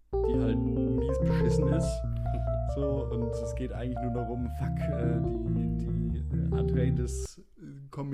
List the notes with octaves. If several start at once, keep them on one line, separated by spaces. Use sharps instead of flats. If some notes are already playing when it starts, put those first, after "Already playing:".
A#1 G4
A4
A#2 C4
A#3
A#1
A#3
A#2 C4
C4
C2 A#4
C5
C3 E3
A#4
C2 A4
A#4
C3 E3 C5
E5
A#1 E5
A#2
A#1 F5
A#2 E5
C2 D5
D5
A#2
A#4
C2 A4
A#4
A#2 D5
D5
A#1
A#2
A#1 F5
A#2 F5
D2
C3 E3
D2 E5
D5
C3 E3 E4
E4
A1 F4
E4
A2 E3
A#3
A1
A2 E3
D2
C3 E3
D2 G4
C3 E3
C2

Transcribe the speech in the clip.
die halt mies beschissen ist. So, und es geht eigentlich nur darum, fuck, äh, die, die äh, Atreides äh, kommen